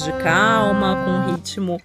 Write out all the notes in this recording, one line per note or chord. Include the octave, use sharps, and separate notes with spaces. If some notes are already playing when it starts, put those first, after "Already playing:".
Already playing: C#2 C4
C3 F#3
C#2
C3 F#3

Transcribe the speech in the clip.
de calma, com um ritmo